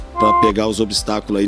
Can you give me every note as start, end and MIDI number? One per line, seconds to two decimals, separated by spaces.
0.16 0.47 65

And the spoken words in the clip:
para pegar os obstáculos aí.